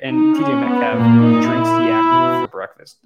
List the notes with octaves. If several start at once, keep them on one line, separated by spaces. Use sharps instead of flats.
D#4
C#4
B3
A#2 A#3
D#4
E4
B2